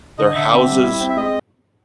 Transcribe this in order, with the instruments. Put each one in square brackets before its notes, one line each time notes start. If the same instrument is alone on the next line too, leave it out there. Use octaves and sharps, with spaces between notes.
[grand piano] D3 [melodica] D#5
[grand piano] D3 [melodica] E5
[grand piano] C4 [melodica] E5
[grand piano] G3
E4
C4
[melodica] E5
[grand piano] G#3 [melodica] D#5